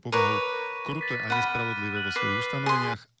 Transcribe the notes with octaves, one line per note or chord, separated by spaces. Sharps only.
A#4 B4 C#5 D6 D#7
A6 B6
F#5 B5 F6 D#7
F6 F#6 F#7
B4 D6 B6 C7
G#4 C6